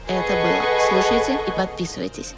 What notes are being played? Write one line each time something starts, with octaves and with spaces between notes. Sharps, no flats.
G#4 A4 B4 D#5 F#5 C#6